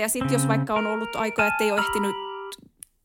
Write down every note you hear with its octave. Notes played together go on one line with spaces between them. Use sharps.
C#3 C4
A#4
G#5 A5 F6
G4 A#5 B5 E6 F6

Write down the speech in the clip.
Ja sitten jos vaikka on ollut aikoja, että ei ole ehtinyt